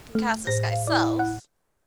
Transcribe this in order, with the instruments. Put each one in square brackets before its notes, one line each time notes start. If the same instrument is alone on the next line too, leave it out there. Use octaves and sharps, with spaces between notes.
[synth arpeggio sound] A3
[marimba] A2 C5 [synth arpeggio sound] A#6
[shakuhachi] F5
[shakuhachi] E4 [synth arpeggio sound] D5
[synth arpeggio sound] F#5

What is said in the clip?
can cast Disguise Self.